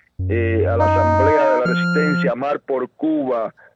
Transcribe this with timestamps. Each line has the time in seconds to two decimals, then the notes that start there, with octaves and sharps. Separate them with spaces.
0.19 F#2
0.79 D#4
1.65 F3 F6